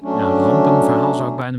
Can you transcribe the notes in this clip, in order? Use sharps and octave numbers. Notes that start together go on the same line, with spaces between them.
F#3 A3 C#4 D4